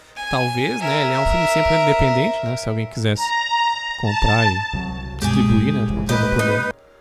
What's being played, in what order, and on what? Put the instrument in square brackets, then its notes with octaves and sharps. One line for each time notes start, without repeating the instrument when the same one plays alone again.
[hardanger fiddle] G#5
A#4 E5
[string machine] A#5
A5
[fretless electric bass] C2 F#3
[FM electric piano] G2 B2 G#3 [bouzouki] G4 G#4
[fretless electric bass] F1 C2 E3
[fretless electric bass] G#2 A#3 [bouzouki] G4 D#5 [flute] B4
[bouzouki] D#4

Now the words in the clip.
talvez, né? Ele é um filme sempre independente, né? Se alguém quisesse comprar e distribuir, né? Não tem nenhum problema.